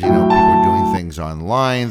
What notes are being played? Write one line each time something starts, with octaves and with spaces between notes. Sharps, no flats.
A2 F#3 G5
A5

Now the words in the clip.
You know, people are doing things online.